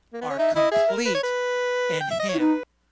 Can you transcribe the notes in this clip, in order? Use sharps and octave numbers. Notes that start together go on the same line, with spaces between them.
A#3
B3
C#4
D#4 E5
E4 D#5
G#4 E5
A#4
B4
C#5
B4
G5
E5
D#5
C#5
E4
D#4 B4